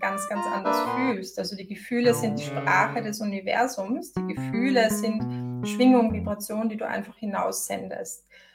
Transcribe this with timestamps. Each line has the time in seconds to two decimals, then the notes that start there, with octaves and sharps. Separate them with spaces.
0.01 D5
0.35 F4 A#5
0.65 A#3 D4 B4 E5
0.86 A#2 A#3 B3 B4 C6
2.04 A#2 D3
2.42 C#3
4.17 F#3
4.37 C3
4.54 G3
4.90 G#3
5.20 B2
5.63 G#3
6.10 F2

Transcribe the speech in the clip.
ganz, ganz anders fühlst. Also die Gefühle sind die Sprache des Universums. Die Gefühle sind Schwingung, Vibration, die du einfach hinaussendest.